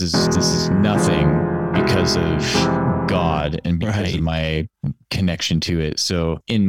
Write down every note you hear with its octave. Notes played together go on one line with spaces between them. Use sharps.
F1 E2 B2 G#3
F1 E2 D3 F3 G#3
C2 B2 G#3
F1 F2 C3 E3 G#3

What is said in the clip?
is this is nothing because of god and because Right. of my connection to it so in